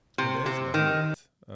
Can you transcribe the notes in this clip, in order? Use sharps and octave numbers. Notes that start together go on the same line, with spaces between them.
C3
C3
D#3